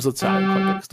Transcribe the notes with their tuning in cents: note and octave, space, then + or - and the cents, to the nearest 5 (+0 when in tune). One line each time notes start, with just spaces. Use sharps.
G3 -30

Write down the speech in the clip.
sozialen Kontext.